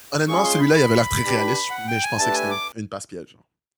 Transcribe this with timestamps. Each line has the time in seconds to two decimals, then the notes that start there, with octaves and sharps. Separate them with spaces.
0.28 G#3 C#4 F4 G#4 C#6
0.44 C6
0.60 B5
0.75 B5
1.23 D4 G4 B4
1.70 F#5
1.87 G5
2.03 G#5
2.18 A3 D4 G4 B4 E5 A5
2.34 G#5
2.51 D6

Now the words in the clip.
Honnêtement, celui-là, il avait l'air très réaliste, mais je pensais que c'était une, une passe-piège.